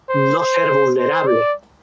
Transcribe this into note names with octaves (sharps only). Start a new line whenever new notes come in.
C5
C5
C5
D5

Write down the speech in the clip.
no ser vulnerable.